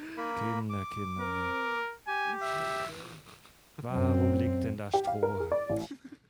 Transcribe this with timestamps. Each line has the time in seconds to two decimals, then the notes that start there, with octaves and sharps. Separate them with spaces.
0.17 A#3 A#4 B5
0.70 D6
1.21 A#4
2.08 G4 G#5
2.43 E5
3.93 F#2 C4
4.94 G4
5.07 F5
5.23 A#4
5.40 G#4
5.52 D5
5.69 A1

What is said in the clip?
Kinder, Kinder, ey. Warum liegt denn da Stroh?